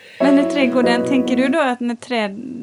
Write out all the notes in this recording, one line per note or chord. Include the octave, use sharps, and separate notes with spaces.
F#3 C#5 E5
E4
B3
F#3 B4 D#5
E4
B3